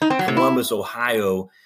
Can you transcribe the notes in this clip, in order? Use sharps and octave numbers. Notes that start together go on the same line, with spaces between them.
D#4
C4
F#3
C3
E4